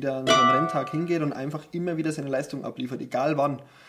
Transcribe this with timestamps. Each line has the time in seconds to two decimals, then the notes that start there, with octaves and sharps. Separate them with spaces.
0.27 E5 F#5 D6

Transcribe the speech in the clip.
der an so einem Renntag hingeht und einfach immer wieder seine Leistung abliefert, egal wann.